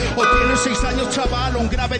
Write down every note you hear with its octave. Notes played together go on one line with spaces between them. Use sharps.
B4 D6 D#6